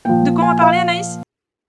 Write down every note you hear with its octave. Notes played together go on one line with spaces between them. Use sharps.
A#2 F3 G5
G#5
F5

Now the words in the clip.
de quoi on va parler, Anaïs?